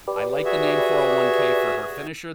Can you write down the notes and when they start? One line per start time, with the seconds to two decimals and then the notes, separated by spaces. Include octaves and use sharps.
0.08 G4 B4 D5
0.45 F#4 G#4 E5